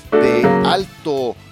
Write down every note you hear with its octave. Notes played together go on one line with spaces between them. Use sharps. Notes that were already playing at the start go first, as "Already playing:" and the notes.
A3 D4 F#4 A4
C#3 F#3 A#3